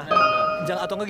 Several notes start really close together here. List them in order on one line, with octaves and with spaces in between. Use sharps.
D#5 D#6 F6